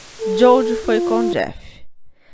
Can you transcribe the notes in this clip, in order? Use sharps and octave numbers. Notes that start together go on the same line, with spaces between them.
A4
F4